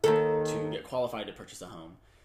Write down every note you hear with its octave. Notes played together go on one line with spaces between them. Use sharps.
D#2 D#3 A4